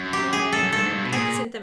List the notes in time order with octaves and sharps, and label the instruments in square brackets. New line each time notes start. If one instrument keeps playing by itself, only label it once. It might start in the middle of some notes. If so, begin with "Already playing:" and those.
Already playing: [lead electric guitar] F#2
[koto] G4
G#4
A4
[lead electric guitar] F#2
[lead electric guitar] G2 [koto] A4
[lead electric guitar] G#2
G2
B2
[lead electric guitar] A#2 [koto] G#4